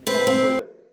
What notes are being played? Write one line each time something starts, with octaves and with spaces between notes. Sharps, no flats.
C4 B4
C4